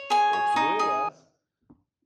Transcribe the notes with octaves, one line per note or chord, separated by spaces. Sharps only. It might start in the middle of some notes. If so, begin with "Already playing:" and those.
Already playing: C#5
G#4 G#5
C#5
D#4
G#4